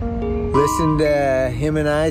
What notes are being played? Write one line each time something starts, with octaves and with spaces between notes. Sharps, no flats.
A#3
G#4
D#4 B5 C6 D6
C#7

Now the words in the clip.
Listen to him and I